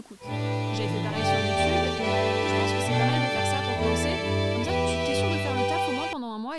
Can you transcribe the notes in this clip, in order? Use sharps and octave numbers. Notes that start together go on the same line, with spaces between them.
A2 D4 G4 B4
G2 A3 G4 D5 G5
E2
G2 A3 D4 G4 B4 E5
G2
B2 D4 A4 D5 G5
G2
E2 E4 A4 D5
G2
E2 G4 B4 E5
G2
G4 B4 G5